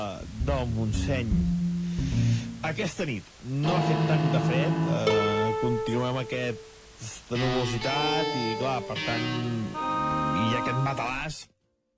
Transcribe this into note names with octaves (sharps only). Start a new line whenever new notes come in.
F2
D#2
A1
F#2
F3
C3
A#2
D#3 E3 F#3 G#3 A3 F4
A4 A5
B2 F#4
D3 D#3 A4
G3
D#3 F#3
C4 D#4 D#6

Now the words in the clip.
del Montseny aquesta nit no ha fet tant de fred eh, continuem aquesta nubositat i clar, per tant ha aquest matalàs